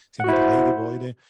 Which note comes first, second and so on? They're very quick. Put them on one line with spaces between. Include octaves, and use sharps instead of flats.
F#5 F#4 E4 C5